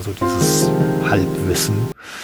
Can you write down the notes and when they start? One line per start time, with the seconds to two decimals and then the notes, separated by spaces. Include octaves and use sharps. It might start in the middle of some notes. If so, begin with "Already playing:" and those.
0.21 C4 F4
0.41 D#3 G#3
0.61 C3 F3
0.80 D#3